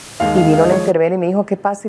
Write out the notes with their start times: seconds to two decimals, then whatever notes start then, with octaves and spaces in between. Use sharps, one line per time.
0.20 D#2 D#3 G#3 F5
0.37 F5
0.53 F5
0.62 D#5
0.69 F3 G#3 C#5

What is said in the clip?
y vino la enfermera y me dijo, ¿qué pasa?